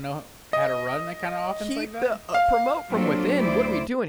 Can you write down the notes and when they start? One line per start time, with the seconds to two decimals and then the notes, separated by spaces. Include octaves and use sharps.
0.53 D#5
2.34 F5
2.91 A#2 F#3 C4 D4 F4 A4
3.39 D2 E4 C5 D5